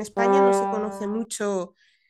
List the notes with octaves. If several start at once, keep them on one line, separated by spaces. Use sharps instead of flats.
G3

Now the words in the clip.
España no se conoce mucho